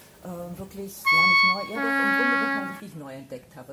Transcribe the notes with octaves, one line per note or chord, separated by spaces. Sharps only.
C#6
C#4